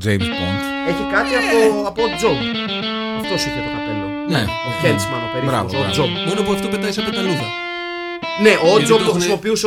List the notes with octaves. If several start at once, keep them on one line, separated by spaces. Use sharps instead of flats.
A#3
C#4
D4
F4
C#4
A#3
A3
G3
A3
D4
E4
D4
G3
F3
G3
A3
A#3
D4
F4
E4
C#4
A#3
A3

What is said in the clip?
James Bond. Έχει κάτι από, από Job. Αυτός είχε το καπέλο. Ναι. Ο Henchman, ο περίφημος, Μπράβο, ο μπράβο. Job. Μόνο που αυτό πετάει σαν πεταλούδα. Ναι, ο Γιατί Job το το, έχουνε- χρησιμοποιούσε